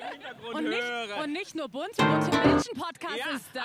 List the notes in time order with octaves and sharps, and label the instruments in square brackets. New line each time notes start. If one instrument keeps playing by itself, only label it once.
[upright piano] A2 D#3 [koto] D4 C5
[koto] D#3 C4 E4 [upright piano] D4
[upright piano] E1 C3 [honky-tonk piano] D4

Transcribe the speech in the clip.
Und nicht, und nicht nur bunte, bunte Menschen-Podcast ja, ist da.